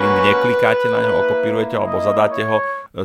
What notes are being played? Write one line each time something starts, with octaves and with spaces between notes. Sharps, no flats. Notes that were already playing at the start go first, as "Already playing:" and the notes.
Already playing: A#3 C#4 F#4 B4
A#3 E4
D#5
C#5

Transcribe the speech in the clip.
link neklikáte na neho, okopírujete alebo zadáte ho e,